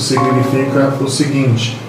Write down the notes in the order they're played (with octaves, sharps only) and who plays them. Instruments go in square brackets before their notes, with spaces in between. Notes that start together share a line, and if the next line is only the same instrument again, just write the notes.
[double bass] B2 [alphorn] C#4 [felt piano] F5 C6 C#6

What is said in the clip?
significa o seguinte: